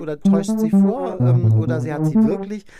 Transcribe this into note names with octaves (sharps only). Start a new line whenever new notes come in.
G3
A3
G3
F#3
B2
A2
B2
D#3
A3
G3